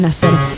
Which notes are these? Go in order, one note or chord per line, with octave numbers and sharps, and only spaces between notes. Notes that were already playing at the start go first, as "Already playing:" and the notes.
C#3